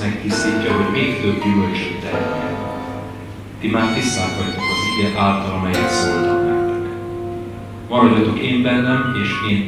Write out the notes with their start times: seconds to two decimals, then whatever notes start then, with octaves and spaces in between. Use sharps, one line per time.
0.02 A#6
0.30 C2 A3 A#3 F4 A4 F#6
0.69 G#4 C6 G6
1.00 D5 E7
1.41 D#5 A#5
2.12 G#1 B3 A4 D#5 F6
3.80 F#5
4.60 C6
5.74 A#2 F3 F4 F#5
8.77 F#6
8.90 D#6
9.06 F#7
9.20 C7
9.32 C#6